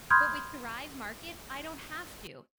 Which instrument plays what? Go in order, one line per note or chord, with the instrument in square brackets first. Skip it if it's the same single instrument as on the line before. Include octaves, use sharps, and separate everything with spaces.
[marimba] B5 C6 D#6 F6 G6 G#6